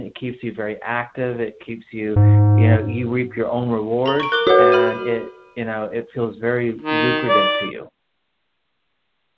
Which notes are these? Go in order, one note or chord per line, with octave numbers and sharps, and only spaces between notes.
G#2
A4 A#5
C#6 D7
A#4 D6 F#6 G7
F#4 B4 C#5 F#5
B5 F6 D#7
D#3
D5